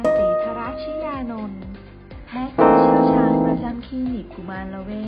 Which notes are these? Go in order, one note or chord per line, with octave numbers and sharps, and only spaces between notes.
D#5
E3 A3 A#3 C4 D#4